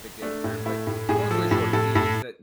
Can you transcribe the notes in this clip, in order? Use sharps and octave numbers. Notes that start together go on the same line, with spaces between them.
A3 D4
A2
A3 E4
A2
A2 G#4
F3 A4
A2 A4
A2 A4
A2 A4